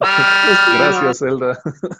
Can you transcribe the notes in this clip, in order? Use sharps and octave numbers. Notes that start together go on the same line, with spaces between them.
G3 F6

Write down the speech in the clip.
Sí, no, Gracias, Zelda.